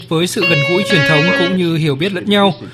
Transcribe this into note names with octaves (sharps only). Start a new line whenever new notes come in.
C#5
C#4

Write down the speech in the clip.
với sự gần gũi truyền thống cũng như hiểu biết lẫn nhau.